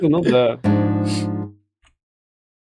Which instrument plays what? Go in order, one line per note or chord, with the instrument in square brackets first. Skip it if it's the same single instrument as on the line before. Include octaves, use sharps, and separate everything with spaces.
[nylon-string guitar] G#2 F3 G#3 D4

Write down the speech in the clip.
ну да.